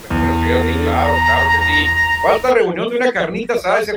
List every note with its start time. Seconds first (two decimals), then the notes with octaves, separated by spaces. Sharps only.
0.10 E2
1.05 A#5